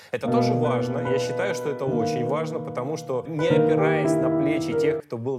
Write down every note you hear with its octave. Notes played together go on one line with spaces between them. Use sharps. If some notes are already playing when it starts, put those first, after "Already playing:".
B2 A#3
B4
B4
D#3 A#3
B4
D#3 A#3 A#4
G4
E4
E4
A#4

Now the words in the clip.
Это тоже важно. Я считаю, что это очень важно, потому что не опираясь на плечи тех, кто был